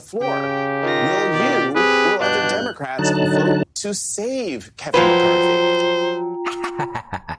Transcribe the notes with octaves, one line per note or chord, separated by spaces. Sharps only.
C#3 G4 G5
D#3 F4 A#6
B2 F4 D5
C4 G4 G#4 B4
G2 B2 D4 F#6 G6
D3 F#3 D#4 A5 F#6
F3 F#3 F4 B4 C5 G5 A#5